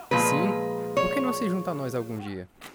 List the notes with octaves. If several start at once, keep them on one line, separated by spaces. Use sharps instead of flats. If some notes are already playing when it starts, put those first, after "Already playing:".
A#2 F3 G#3 B4
C#5